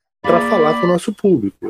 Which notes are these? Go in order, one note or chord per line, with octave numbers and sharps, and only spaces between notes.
A#3 G#4 D5 F5 B5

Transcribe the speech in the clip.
para falar com o nosso público.